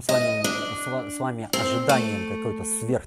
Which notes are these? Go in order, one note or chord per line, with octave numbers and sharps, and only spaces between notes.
D#5
D4
C4
A3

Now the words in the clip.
с вами, с вами ожиданиям какой-то сверх